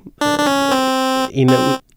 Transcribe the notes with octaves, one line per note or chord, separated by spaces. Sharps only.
D4
D4
C#4
C4
C4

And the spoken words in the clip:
Ε, είναι, ου-